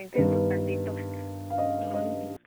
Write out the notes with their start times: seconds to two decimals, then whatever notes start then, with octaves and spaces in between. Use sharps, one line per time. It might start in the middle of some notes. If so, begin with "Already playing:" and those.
0.15 G2 D#3 B3 B4
1.50 F5
1.58 D#5
1.94 D#5